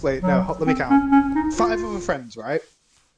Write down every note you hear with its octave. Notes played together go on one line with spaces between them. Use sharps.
F#3
C4
C#4
C#4
D#4
F4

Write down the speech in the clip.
Wait, no, let me count. Five other friends, right?